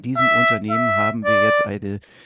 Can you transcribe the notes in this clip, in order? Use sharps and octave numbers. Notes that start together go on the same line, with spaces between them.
E5
E5
D5